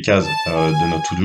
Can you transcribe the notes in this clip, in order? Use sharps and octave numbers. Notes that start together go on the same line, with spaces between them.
A5
G#5